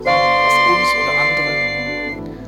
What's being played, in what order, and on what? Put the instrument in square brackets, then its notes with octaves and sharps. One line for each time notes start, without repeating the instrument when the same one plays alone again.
[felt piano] C5 F5 C#6 [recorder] D5 [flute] C6 [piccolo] C7